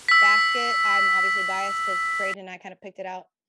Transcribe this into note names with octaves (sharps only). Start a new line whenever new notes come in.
E6 B6